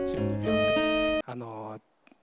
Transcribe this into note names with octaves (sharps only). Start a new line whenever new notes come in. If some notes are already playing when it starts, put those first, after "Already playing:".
Already playing: C#4 F#4
G#2
A3 D#5
D#4